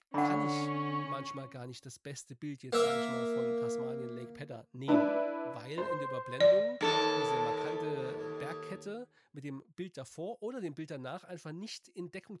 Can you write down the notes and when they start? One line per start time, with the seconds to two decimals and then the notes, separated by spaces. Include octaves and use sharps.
0.14 D3 C#4 F#5 B5
2.73 A#3 E5
4.88 D4 E4 B4
5.78 C5
6.41 D5
6.81 D#2 A4